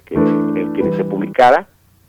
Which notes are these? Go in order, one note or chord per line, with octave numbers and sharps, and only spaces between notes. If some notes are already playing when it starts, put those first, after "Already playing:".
E3 A3 D4 B4
E3 G3 E4 B4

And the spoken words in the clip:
que el que se publicara